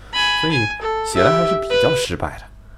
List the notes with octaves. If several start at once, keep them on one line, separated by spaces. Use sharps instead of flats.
G#5 B5
G#5
A4
G4 E5
B4